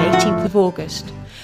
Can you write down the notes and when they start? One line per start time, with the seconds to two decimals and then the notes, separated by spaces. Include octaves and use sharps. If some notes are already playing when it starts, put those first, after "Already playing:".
Already playing: A2 F3 A3
0.13 F#4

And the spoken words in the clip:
18th of August.